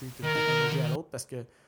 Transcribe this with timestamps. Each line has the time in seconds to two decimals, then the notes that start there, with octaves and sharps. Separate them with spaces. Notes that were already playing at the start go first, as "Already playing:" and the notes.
0.23 D#3 A#4
0.35 D#3
0.48 D#3
0.60 D3
0.72 D#3